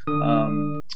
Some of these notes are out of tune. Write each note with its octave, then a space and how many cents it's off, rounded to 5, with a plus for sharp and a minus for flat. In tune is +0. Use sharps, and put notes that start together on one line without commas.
D3 +25 D4 +0 D#6 -5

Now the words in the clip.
um,